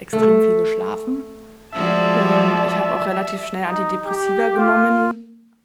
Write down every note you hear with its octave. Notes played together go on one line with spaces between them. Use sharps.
A3
F3 G#3 F#4 D5 E5 A5
D#4
G4
F4